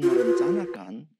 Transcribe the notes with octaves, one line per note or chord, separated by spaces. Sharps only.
F4
F#4
B4
F4